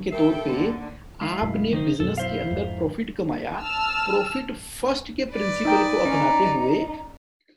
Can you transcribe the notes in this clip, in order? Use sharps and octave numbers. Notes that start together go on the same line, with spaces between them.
G2 C3 A4 A#4 E5 G5 C7
D#2 D3 F#4
G#3 E4 F5
B1 F#2 A2
D#3 D#4 C5
F#2 B2 A4
E4 C5 F5
F2 G#2
A5 E6 F6
B4 D5
D#4 G5
C#4 D#4 A#5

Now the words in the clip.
के तौर पे आपने बिज़नेस के अंदर प्रॉफिट कमाया प्रॉफिट फ़र्स्ट के प्रिंसिपल को अपनाते हुए